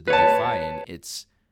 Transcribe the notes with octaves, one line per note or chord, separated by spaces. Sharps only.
B4 C#5 A5